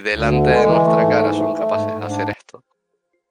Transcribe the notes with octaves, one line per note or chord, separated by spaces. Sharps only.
D2
D3
G#3
E3
A3
G#2
E3
A3
A3
G#2
G#2
D4